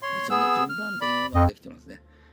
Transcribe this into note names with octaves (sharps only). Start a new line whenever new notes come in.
C#5 C6
B3 G#4 E6
F6
D5 B5
F2 D#5